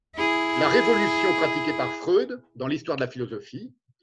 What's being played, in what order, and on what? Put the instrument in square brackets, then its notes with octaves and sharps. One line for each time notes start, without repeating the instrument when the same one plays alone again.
[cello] E4 G#4